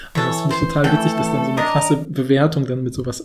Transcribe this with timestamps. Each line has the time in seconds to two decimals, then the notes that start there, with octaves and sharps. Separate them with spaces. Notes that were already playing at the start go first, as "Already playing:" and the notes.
0.15 E3 A4 C#5
0.51 C5
0.84 E3 A3 A4 G5
1.57 D4 A#4 D#5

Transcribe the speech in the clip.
Also das finde ich total witzig, dass dann so eine krasse Bewertung dann mit sowas